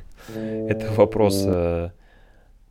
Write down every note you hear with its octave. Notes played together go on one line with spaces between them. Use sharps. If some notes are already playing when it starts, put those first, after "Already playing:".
A2
G2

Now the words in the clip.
Это вопрос э,